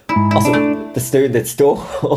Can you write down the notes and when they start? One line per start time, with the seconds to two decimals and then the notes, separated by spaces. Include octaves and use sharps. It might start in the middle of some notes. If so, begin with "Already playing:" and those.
0.09 E4
0.16 G#2
0.31 E4
0.45 D4
0.53 A3